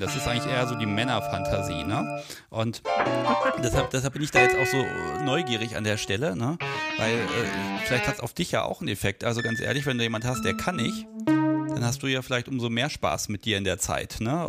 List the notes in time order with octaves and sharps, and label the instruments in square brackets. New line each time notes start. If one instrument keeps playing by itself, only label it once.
[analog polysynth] D3 D4 F5 E6 D#7
[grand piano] A4 C5 D5 F5 G5
B2 C#4 E4 C#5
D5 G5 A5 A#5 C6 C#6
C5 E5 C#6 D6 F6
E4
D1 F#4 B4 C5
[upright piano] F#4 B6 D#7
[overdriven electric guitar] C#3
D#4
D#4
A#2
F#2
D3
G2
A3
G#3
[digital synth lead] A6
[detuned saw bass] A3 [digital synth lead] E6
[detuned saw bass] C#3 [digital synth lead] D#4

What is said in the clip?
Das ist eigentlich eher so die Männerfantasie, ne? Und deshalb, deshalb bin ich da jetzt auch so neugierig an der Stelle, ne? Weil äh, ich, vielleicht hat es auf dich ja auch einen Effekt. Also ganz ehrlich, wenn du jemand hast, der kann nicht, dann hast du ja vielleicht umso mehr Spaß mit dir in der Zeit, ne?